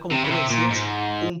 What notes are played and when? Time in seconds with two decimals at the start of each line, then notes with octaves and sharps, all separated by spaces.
0.11 C3
0.25 C#3
0.31 C3
0.50 A#2
0.70 G#2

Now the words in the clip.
como tú lo decías, un